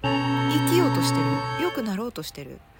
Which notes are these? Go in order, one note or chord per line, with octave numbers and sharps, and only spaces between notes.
B2 C#4 A4 C#5 A#5 G6